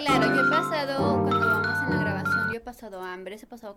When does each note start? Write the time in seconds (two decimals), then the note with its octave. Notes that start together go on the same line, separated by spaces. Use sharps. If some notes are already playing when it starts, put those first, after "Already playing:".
0.08 D3 G3 C4 F4 E6
0.22 F#6
0.38 F6
0.53 E6
0.98 G2 D#3 G3 A#3
1.31 E6
1.42 F6
1.64 F#6
1.87 G2 D3 F#3 F#6
2.25 F6
2.32 F#6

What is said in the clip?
Claro, yo he pasado, cuando vamos en la grabación, yo he pasado hambre, he pasado